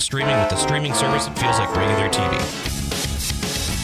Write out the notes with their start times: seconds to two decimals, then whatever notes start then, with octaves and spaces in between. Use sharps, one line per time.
0.19 G#2 A3
0.53 D3 F#3 C4 D#4 G4 A#4
0.89 A2 F3 A#3
1.38 A1 F2 C#4 G5 A#5
1.69 C#2 A2 A4
2.09 C3 F#3 B3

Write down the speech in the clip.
streaming with the streaming service that feels like regular TV.